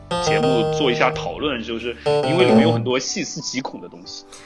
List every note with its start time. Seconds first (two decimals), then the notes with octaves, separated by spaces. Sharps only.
0.11 F3
0.27 D#3
0.43 D#3
2.06 D3
2.23 C3
2.40 B2
2.49 A2
2.56 A#2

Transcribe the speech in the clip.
节目做一下讨论，就是因为里面有很多细思极恐的东西。